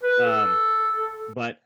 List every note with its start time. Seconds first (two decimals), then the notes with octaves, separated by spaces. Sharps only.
0.03 B4
0.25 A4